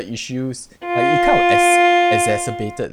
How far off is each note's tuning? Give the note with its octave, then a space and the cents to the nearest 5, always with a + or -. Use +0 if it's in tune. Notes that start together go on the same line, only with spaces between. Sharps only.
F4 +5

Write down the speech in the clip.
issues. Like it kind of ex- exacerbated